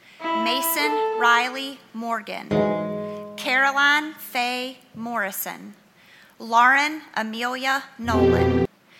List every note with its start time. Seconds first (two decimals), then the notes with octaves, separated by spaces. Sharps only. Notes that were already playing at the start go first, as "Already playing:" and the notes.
0.20 E4
0.79 A4
2.51 G#2 E3 F#3 G#3
8.02 F2 B2 G4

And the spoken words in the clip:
Mason Riley Morgan, Caroline Faye Morrison, Lauren Amelia Nolan,